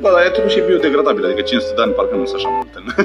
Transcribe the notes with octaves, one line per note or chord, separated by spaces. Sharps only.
C#5
A4
G#4
C5
B4
G4
A5